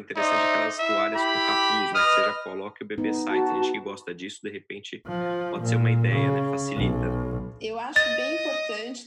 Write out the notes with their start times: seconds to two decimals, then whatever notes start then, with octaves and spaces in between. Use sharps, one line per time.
0.16 D#4 C5 D5 E5
0.79 E4 E5
1.16 G4 B5
1.95 B4 D#5 D#6 F6
2.98 B3 D#4
3.28 F#4 A5
5.07 F3
5.61 A#2
6.12 C#3
6.76 B1
7.96 D#5 A6